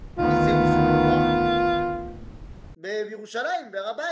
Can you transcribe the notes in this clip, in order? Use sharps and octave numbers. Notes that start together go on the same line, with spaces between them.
D2 D#3 B3 F4